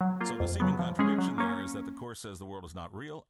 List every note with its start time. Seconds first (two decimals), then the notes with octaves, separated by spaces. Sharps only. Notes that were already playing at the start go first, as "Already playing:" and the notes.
0.01 F#3
0.21 A#3 F4
0.40 F2
0.60 C#3 F#3 B3
0.79 F3
0.99 G#3 C#4 G#4
1.18 F#3
1.38 A#3 C#4